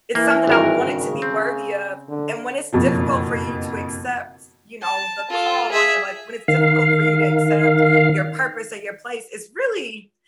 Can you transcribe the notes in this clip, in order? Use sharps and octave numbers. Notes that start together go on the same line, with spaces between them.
E3 A#3
G#1 G2 A#4
C#3
C4
D3
F#1 F2 B2 F3
A5
F4 A4
G#4 E5
D#3 F5